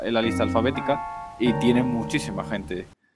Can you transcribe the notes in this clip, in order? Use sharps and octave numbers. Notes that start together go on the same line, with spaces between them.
F#2 C4 D#4 E6 A#6 C#7
F5 G#5 A5 C#6
D2 D#3 D4 C#5 G5 A#5